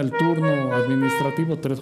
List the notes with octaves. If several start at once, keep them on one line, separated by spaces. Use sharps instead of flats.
A#4
C#5
B4
A#4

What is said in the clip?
el turno administrativo, 3,